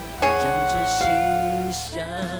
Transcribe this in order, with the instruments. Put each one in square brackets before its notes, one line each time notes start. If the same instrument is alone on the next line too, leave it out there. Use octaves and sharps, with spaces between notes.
[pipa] G#4 C#5 [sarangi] F#5
[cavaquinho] F5